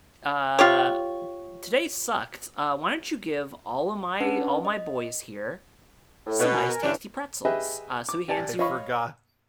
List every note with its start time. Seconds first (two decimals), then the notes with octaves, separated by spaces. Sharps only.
0.59 F4 G4 C#5
4.20 C#4 D4 B4 F#5 A5
4.65 D#5
6.26 A2
6.40 B2
6.52 A#4 G#5
6.67 A#4 G#5
6.83 G2 E3 C#4 D4
7.45 G4 G#4 B4 D#5 E5 G5
8.09 D6
8.28 G4 D5 G#5 A5
8.59 C#5 D#5 F5 B5 C#6